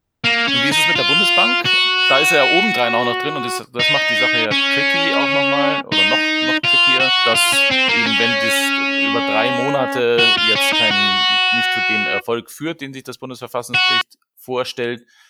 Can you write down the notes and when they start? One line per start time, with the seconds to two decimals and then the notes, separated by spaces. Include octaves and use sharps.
0.24 A#3
0.47 C#4
0.71 D#4
0.96 F4
1.65 F#4
3.80 D#4
4.51 C#4
5.92 D#4
6.64 F4
7.00 F#4
7.34 F4
7.52 C#4
7.70 C4
7.88 A#3
8.05 C#4
10.19 F#4
10.37 F4
10.55 C#4
10.73 D#4
10.91 F#4
13.74 F#4